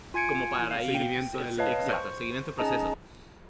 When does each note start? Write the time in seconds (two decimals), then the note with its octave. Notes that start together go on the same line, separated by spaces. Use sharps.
0.14 F4 G#5 G#6 C#7 D7
0.71 F5
0.95 G5
1.58 B4 C#5 D#5 F5 A5
1.92 C5 C#6
2.58 C#4 D#4 G#4 D#5 A5 A#5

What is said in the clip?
como para Un ir. seguimiento del- Exacto, seguimiento del proceso.